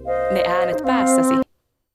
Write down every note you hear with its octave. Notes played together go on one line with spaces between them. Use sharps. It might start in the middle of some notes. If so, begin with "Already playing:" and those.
C5 D#5 F5
D#4
C4 C5 F5
C5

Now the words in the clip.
Ne äänet päässäsi.